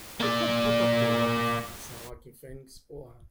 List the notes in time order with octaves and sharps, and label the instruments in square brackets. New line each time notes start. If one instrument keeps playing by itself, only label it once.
[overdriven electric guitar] A#3 D5